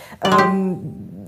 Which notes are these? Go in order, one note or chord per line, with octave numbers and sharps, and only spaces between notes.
D5
G#3
G4